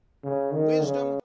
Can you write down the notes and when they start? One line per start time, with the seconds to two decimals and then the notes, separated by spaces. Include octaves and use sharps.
0.24 C#3
0.53 D#3
0.83 C#3